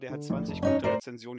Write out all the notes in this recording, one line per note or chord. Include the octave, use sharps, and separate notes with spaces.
D3
A#1 A2
F1
C#4 D#4 C#5
A2 A#4 C5 D5 C7